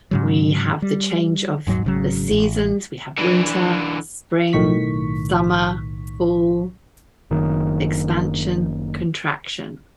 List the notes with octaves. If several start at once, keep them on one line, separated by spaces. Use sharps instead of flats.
G#2 C#3 F#3
G3
D#1 G#2 F#3
G#1 C#3 F#3
A1
D3 E3
B1 A2 D#3 C#6 B6
F#1 D#3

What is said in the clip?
we have the change of the seasons. We have winter, spring, summer, fall, expansion, contraction,